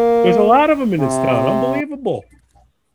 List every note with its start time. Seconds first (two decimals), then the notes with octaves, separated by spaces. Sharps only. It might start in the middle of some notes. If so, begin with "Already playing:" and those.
Already playing: A#3
1.00 C3